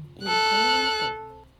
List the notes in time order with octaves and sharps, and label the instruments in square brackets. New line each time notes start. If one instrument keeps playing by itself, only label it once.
[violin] A4 F#6